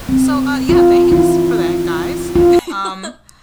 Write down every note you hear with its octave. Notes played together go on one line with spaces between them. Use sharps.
C4
F4
E4
F4